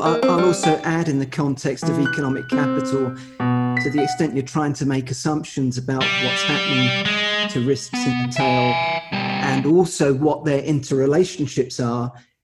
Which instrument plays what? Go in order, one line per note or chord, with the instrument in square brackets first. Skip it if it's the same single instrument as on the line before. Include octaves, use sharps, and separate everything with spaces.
[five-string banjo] A#3
C4
G3
G4
[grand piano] E3
F#6
C4
B2
B6
F#5
[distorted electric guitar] G3
G#3
[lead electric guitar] B3
E5 G#5
B2 G3